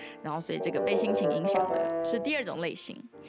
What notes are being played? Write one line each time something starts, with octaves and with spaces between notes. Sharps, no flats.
F#2
G2
F#2
G2
D3
G3
F#3
E3